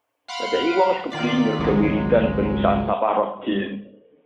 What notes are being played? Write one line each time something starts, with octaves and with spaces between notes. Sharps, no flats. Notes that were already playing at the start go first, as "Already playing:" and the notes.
F5 F#5 B5 C6 F6 D7
D#3 F4 D5 B6
G#1 C#2 F#3 G#3